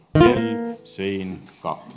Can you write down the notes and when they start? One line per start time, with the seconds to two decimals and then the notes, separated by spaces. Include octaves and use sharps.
0.15 D#3
0.21 F4
0.26 B3
0.31 C3
0.36 A#3